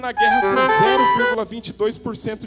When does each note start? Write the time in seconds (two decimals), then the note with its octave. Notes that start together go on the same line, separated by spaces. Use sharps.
0.19 G#5
0.31 G5
0.42 G3
0.56 C4
0.68 A4
0.85 G4
0.97 B5
1.19 B4